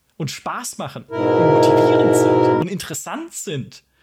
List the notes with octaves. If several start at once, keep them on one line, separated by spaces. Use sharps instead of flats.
G#2 B2 E4 A#4